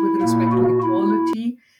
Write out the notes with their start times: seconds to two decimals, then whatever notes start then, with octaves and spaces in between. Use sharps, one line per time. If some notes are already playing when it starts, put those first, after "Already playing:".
Already playing: E4
0.22 A#2 A#3
0.52 F#4
0.83 E4